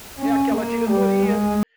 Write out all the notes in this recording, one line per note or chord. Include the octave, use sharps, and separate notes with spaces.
C#4
A#3
G3
G#3